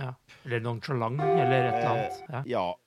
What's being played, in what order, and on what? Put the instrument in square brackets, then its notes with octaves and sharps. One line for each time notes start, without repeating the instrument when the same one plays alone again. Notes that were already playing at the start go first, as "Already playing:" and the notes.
[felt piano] F4 G4 [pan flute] F#5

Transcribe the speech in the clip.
Ja. Eller nonchalant, eller et eller annet. Ja, ja,